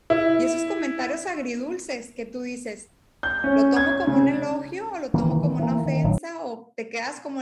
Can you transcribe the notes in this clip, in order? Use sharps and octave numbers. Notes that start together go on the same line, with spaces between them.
E4
G6
C#4
G#6
C#3
D#3 E3 A#3
E3 A#3
D#3
G#1 A2 F#3